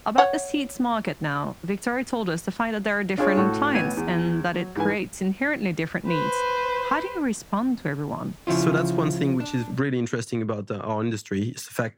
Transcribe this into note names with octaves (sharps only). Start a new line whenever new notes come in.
C#5 F#5
C#4 D4 F4 G#4 C#5
A2 F#4 A4 C#6
A1 B3 G#6 D#7
E2
F#3
G#2 E3 B4 G#5
B4 C5
C#3 F3 E4 F4
D4